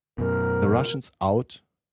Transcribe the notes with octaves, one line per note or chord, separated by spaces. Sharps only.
F#2 B2 A#4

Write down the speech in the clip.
the Russians out